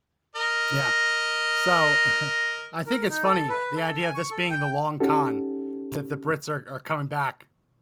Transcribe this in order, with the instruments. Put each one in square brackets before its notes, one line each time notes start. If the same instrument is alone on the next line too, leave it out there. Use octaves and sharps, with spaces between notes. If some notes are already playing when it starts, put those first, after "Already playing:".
[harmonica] A#4 D#5
[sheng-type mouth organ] A#4
D#4
A4
B4
A4
G#5
C#6
A4
G5
[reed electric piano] C#4 D#4 F#4 G4 A4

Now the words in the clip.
Yeah, so I think it's funny the idea of this being the long con that the Brits are, are coming back